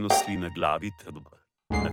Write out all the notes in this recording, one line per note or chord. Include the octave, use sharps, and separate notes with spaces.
G5 A#5
D2 G#2 C7